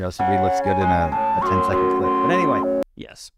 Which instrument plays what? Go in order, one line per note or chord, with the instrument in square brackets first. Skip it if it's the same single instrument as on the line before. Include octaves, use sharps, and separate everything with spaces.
[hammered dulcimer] C#3 [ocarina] F#5
[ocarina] G#5
[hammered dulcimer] G#3
[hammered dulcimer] A2 [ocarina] A5
[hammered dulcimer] F#2 [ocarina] C6 C#6
[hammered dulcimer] F#2 [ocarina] C6
[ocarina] C6
C6
C#5